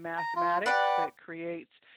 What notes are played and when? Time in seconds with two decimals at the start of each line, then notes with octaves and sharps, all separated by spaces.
0.18 A#5
0.36 F4
0.66 G4 B4 D5 F#5